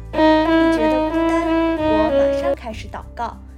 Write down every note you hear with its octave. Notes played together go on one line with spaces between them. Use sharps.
D#4
E4
D#4
E4
E4
D#4
C#4